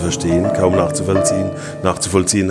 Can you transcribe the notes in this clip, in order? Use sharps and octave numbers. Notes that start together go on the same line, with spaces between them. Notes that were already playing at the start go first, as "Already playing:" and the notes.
Already playing: D#2 C#3
F1
F1 D#5
D5 E5
D#3
D#5
G1 D5
G1
E3 D5 E5
D#5